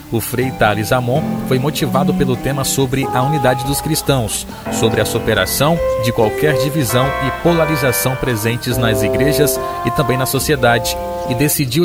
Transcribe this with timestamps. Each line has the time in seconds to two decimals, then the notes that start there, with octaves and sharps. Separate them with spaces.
0.41 E3 G5
1.15 C3 F3 G#3 A3 D5
1.80 F#3
2.34 D#3
3.03 G#4
4.66 F1
5.40 B6
5.76 C5
6.23 G4
6.50 C5
6.89 F4 A#4 C5 E5 C#6 E6
7.46 A#4 B4 D5 G5
8.23 D#4
8.68 C3
9.55 F4
10.56 F3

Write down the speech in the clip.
o Frei Thales Amon, foi motivado pelo tema sobre a unidade dos cristãos, sobre a superação de qualquer divisão e polarização presentes nas igrejas e também na sociedade, e decidiu